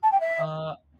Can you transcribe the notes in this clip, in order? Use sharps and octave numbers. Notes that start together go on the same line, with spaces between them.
A5
G5
E5